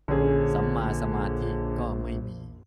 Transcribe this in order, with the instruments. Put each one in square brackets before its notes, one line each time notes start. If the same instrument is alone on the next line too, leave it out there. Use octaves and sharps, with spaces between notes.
[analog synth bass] A#1 [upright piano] D3 C#4 G#4